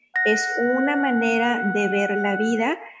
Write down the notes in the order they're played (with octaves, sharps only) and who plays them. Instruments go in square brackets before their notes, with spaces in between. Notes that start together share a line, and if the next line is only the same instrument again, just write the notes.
[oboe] F#5 [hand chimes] A#6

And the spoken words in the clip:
es una manera de ver la vida